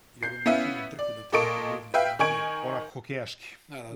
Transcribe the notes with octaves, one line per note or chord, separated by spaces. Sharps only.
G6 C7
B3 C#4 E4 B4 E5 F5
D5
A#2 A#3 A4 D#5 C#6 D7
B4 E5 F5 G5
D#3 D#4 G#5 C#6 G#6 D7